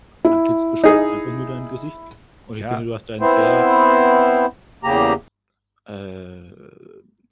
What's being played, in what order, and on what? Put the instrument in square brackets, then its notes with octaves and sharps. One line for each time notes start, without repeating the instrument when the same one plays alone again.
[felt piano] E4
[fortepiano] D#4 G#4
[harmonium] B3 C4 E4 C5
E2 C#3 A#3 G4 A#5